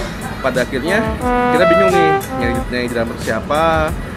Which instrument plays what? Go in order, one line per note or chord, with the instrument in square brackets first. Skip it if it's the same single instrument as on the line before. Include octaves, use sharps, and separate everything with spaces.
[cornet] A3
B3
E5
G4
C4